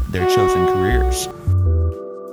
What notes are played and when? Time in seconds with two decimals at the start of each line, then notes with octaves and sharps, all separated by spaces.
0.19 F#4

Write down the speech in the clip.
their chosen careers.